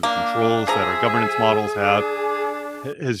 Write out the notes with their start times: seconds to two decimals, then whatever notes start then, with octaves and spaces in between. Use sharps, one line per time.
0.03 A#3 D4
0.68 F3 G#4 E5 A#5
1.78 D4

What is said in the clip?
the controls that our governance models have, has